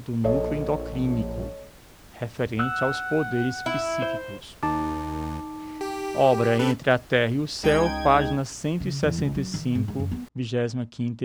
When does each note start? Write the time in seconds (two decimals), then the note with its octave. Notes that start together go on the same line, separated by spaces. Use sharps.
0.24 A#1 A4 C#5 D#5
2.59 F#5 E6 F#6
3.66 E4
4.02 C5
4.63 D#2 D#4 A5 D6
5.81 G4
6.59 C#4 G4 A4 B4
7.63 C#2 G#3 D#4 G5 G#6
8.80 C#3
9.03 E2
9.18 C#2
9.35 F#3
9.54 D#3
9.75 G#2
9.88 G#2
10.00 F#2
10.11 B3